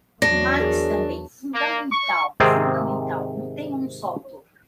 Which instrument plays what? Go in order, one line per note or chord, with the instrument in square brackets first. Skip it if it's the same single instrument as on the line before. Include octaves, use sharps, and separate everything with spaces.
[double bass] E2 F#3 [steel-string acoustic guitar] D4 [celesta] A#6
[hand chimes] G#4 A#4
[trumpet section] A#3
C#6
[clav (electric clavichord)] G#2 C3 D#3 C4 G#4 G5